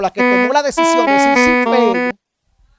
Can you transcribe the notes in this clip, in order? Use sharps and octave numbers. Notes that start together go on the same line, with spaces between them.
B3
E4
C#4
B3
A#3
B3